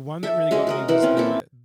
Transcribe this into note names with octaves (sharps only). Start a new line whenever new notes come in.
A4 E5
G#3 C#4 F#4 G#4
F#4 A#4 D#5
E3 A#4 C5 F#5
C4 C#4
A#3 E4 A4